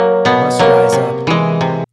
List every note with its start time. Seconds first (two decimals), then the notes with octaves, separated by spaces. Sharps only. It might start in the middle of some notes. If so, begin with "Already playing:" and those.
Already playing: F#3 A#3
0.25 B2 B3
0.59 F#3 A#3
0.92 C3
1.27 E3 G#3
1.61 C3